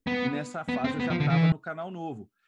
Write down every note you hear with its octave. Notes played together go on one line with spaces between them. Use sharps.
B3
B3
C4
B3
F3
D3
E3